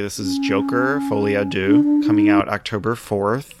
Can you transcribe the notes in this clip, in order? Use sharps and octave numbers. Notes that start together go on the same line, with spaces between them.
C#4
D4
D4
D#4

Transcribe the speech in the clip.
This is Joker Folie à Deux coming out October 4th.